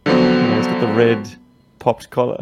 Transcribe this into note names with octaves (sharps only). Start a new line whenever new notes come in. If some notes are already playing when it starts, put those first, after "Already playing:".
D3 F3 F#3 B3 C4